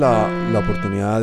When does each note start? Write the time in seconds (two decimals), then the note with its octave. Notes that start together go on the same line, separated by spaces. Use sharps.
0.01 F3 E4